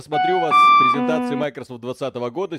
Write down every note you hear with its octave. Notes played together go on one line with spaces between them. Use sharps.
F#5
D6
B3